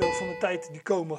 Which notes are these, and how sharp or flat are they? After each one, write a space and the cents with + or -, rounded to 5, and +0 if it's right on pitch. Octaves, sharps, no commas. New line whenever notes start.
B4 +0 A5 -30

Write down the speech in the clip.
ook van de tijd die komen